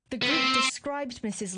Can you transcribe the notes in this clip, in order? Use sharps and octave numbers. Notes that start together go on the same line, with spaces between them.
B3
C4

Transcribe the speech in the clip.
The group described Mrs.